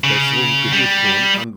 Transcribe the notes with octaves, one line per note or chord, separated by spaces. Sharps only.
C#3
G3